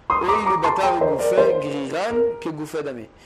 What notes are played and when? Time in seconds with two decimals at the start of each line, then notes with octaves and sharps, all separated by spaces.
0.10 C6 D#6
0.28 A#5 D6
0.46 A#5 D6
0.64 A5 C6
0.83 G5 A#5
1.01 C5 D#5
1.19 A#4 D5
1.38 C5
2.10 A#4